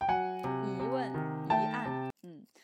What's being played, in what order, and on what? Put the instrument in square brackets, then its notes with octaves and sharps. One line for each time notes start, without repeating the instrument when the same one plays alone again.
[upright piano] G5
F#3 F#5 G#5
C3
C3
D#3
A3 G5 A5
C3